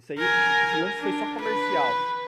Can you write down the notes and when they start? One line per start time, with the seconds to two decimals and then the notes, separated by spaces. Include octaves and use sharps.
0.18 A#4 G#5
1.00 D4
1.41 B4